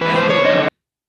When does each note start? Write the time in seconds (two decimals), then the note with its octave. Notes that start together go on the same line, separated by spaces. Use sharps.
0.01 G#2 E3 B4
0.16 C5
0.30 C#5
0.44 D3 F3 D#5